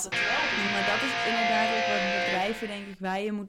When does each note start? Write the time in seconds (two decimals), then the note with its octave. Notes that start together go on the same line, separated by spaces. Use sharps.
0.13 F3 A#3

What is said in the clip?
Klopt. Terwijl het dus maar dat is inderdaad ook wat bedrijven, denk ik, waar je moet